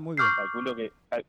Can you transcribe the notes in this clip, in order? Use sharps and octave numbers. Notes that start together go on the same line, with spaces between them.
C#6 D6 F6 G6 C7